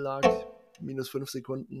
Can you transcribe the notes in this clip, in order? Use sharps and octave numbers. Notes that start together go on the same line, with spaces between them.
A3 B3 C4